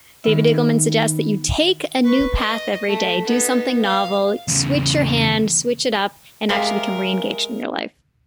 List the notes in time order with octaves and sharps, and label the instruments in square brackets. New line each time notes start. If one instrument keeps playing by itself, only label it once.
[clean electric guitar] D#3 B3 E5
[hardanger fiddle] B4 C#6
D#5
A3
B3 D#4
F5
[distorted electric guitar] E2 C#3
[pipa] C3 F5 [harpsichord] G#3 [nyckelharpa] A#4